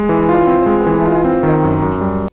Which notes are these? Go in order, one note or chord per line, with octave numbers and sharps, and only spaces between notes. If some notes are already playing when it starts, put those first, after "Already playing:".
Already playing: G#3
E3
F4
C4
G#3
E3
F4
C4
D#3
F#2
F#2
G3